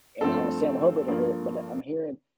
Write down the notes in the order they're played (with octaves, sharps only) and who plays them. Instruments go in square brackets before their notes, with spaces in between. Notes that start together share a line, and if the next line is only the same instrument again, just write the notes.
[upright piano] G2 F3 A3 C4 A4
G2 F3 A#3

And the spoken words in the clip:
and uh, Sam Hubbard are hurt. But I'm hearing